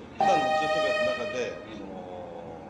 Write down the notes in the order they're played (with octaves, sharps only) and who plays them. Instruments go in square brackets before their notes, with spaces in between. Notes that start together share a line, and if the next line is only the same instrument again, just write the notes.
[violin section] D#5 [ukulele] G5